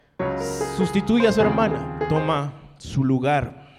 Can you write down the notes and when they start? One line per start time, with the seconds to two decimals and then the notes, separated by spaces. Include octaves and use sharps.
0.19 C#2 C#3 F#3 C#5
0.40 A#4
0.61 G#4
0.81 G#4
1.20 C5
1.40 D#2 C#3 F3 C4 G#4
1.71 G#4
2.01 G#4
2.16 C5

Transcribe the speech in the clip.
sustituye a su hermana, toma su lugar.